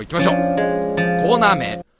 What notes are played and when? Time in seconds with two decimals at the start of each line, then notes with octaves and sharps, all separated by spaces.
0.19 F3 C#4
0.29 D4
0.38 C#4
0.57 G#3
0.97 F3